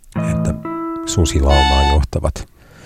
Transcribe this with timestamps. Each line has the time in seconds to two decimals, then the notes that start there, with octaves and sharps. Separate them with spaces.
0.16 A2 E3 D#5
0.65 E4
1.50 F#5 A5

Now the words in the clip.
että susilaumaa johtavat